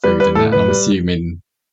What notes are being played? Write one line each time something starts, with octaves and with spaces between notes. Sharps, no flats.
G3 B4
B4
A2 A4
B4
G3